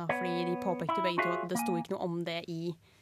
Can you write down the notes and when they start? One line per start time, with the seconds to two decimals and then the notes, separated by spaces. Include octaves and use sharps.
0.09 B3 C#5
0.89 E4
1.18 F4 F#4 G#4 C#5 E5 F5
1.55 A#3 G#5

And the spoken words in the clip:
da, fordi de påpekte jo begge to at det sto ikke noe om det i,